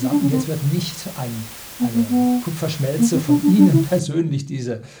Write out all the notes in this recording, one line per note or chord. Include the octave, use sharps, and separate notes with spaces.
C4
D4
C#4
C4
B3
A#3
B3
A#3
C4
D4
D4
D4
E4